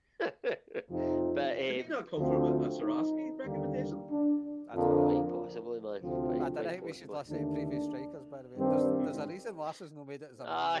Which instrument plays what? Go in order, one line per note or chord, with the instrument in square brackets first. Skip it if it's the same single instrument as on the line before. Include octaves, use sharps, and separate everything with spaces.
[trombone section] F2 C3 F3 C4 D#4
D2 D3 F3 A3 C4
D#4
D#2 D3 G3 A#3
D4
F2 D3 F3 A#3 D4
D2 C3 F3 A3 C4
D#2 D3 A3 D4
G2 D#3 G3 C4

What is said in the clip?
but um, did he not come from a, a Zurawski recommendation? I don't know. Quite possibly, man. Quite, I don't quite think we should listen to previous strikers, by the way. There's mm-hmm. there's a reason Lars's no made it as a Aye.